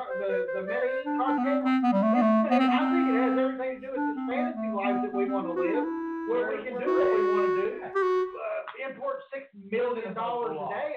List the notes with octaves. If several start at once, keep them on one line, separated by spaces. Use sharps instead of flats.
C5
B4
C5
D5
B4
C5
D4
D4
B3
C4
C4
B3
G3
A3
B3
A3
B3
C4
B3
C4
D4
C4
B3
A3
B3
B3
C4
E4
F#4
E4
D4
E4
F#4
G4
F#4